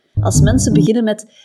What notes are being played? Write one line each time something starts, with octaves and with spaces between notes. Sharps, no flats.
G#2
A1 E2 D3 B3
C#2 G2 B2
C#3 E3 D4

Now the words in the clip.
Als mensen beginnen met,